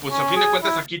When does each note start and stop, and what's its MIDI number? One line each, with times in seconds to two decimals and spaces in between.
0.11 0.34 61
0.36 0.54 68
0.63 0.77 64